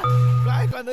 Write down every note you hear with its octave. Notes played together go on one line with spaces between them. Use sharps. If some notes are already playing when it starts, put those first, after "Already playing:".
B2